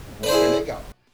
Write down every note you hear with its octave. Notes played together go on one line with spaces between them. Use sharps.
D4 E4 G#4 B4 C5